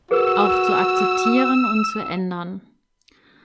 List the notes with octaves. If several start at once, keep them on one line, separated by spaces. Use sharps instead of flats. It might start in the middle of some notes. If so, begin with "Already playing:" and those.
F#4 G#4 A#4 B4 E6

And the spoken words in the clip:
auch zu akzeptieren und zu ändern.